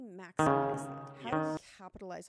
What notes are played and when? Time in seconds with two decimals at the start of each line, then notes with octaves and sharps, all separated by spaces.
0.39 D#3
0.47 C#3
1.33 D#3